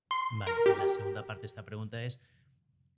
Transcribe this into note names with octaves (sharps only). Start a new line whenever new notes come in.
C6
A#4
G4